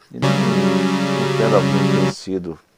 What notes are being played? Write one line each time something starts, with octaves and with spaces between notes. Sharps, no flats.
C#3 F#3 G3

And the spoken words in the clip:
E não, não tendo alguém conhecido